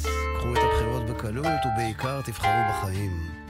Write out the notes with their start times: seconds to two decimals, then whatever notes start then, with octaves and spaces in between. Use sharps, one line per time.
0.04 C4 A4
0.55 D#4 A4 D5 A#5
1.44 E5 G5 E6 F6
2.01 G#5 A#5 D6
2.43 F4 G4 G#4 G5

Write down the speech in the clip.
קחו את הבחירות בקלות, ובעיקר תבחרו בחיים,